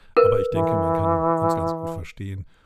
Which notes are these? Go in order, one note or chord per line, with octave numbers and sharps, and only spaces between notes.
A#4 B4
E3